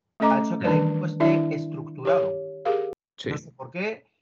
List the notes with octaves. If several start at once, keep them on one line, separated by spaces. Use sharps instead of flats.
A3 C#4 A4 D#5 A#5 D6
D#3 E3 G3 D4 B4 D5
D#3 D4 E4 D5 E5
G4 C#5
G4 G#4 A#4 F5